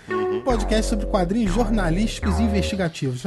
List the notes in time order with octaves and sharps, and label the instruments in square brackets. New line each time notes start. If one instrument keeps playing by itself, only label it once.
[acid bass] F#4
F#1
D1
D#2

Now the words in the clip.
Uhum. Podcast sobre quadrinhos jornalísticos e investigativos.